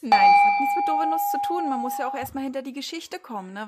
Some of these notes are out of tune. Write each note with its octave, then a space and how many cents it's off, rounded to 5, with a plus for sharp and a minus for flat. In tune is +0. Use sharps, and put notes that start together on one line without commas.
G#5 -40